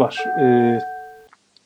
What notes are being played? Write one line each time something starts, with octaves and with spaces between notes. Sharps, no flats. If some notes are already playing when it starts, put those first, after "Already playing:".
A4 F#5 G6